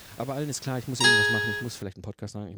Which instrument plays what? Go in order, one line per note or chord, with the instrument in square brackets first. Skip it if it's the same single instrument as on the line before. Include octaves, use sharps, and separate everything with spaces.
[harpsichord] G#4 A#5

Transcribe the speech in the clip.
Aber allen ist klar, ich muss irgendwas machen, ich muss vielleicht einen Podcast sagen, ich